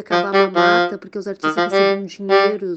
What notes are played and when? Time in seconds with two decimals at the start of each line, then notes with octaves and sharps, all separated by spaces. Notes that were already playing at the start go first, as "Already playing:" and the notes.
0.12 F3
0.34 G3
0.56 F3
1.43 D#3
1.57 F3
1.72 G3
2.31 G3